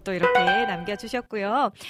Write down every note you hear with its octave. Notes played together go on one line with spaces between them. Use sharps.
B4
F#5
G5